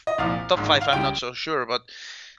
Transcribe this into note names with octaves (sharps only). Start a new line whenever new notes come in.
D#5
C2 A#2 F3 F5
A#1 G#2 D#3
F5
C#2 C#3 G3 G5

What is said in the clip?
top five. I'm not so sure, but